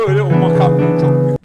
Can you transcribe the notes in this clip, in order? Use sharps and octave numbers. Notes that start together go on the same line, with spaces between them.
C#3
E3 B3 D4
C#3
E3 B3 D4
C#3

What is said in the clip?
öyle o makam değil çok büyük